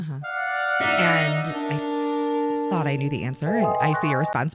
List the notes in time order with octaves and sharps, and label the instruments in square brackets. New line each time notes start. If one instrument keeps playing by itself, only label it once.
[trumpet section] D5 F#5 [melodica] F5
[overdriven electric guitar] D#4 [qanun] E5
[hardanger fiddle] D4 A#4
[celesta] A4 B4 D#5 E5 G#5
G5 G#5 C6 D#6
D#5 G#5 C#6 F#6 A#6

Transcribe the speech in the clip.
Uh-huh. And I thought I knew the answer and I see your response.